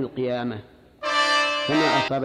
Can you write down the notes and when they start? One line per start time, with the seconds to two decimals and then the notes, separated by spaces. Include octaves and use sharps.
1.03 D4 E4 C5 D5
1.71 D#4 E4 G4 C5 E5 A#5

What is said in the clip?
القيامة. فما أصاب